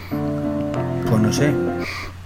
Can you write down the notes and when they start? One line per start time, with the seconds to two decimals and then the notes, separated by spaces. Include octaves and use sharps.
0.11 D2 D3 A3 D4
0.43 D2 D3 A3 D4
0.73 C2 C3 F3
1.05 C2 C3 F3
1.36 G2 F3 C4 F4
1.67 F3 C4 F4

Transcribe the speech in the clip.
Pues no sé.